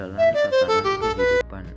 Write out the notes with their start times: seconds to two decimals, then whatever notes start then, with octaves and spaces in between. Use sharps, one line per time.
0.18 E5
0.34 D5
0.51 C5
0.68 A4
0.84 G4
1.01 A4
1.18 B4